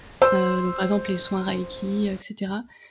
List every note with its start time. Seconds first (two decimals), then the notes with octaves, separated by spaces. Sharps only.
0.22 C5 C6 E6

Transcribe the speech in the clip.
Euh, donc par exemple les soins Reiki, etc.